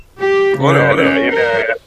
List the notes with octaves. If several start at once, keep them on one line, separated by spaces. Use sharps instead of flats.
G4
C#3
C#4
A#4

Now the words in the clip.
Ωραίο, Ναι, ωραίο. ναι, είναι,